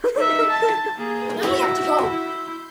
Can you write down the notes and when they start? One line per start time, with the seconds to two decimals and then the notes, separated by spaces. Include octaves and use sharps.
0.15 D#4 E5
0.50 A5
0.96 A#3 G#4
1.40 E4 F#4
2.10 E4